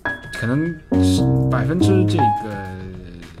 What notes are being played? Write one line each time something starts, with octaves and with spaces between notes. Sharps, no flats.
G#6
F#2
C2
G#2
G#5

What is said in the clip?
可能是百分之这个